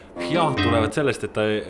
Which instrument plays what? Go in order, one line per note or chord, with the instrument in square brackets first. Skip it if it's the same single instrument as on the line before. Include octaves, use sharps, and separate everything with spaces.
[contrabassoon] F2
[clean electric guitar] G#3 [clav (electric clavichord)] A#4
[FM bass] F#2 [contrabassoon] D3 [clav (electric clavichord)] C4 D#4 E5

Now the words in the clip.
head tulevad sellest, et ta,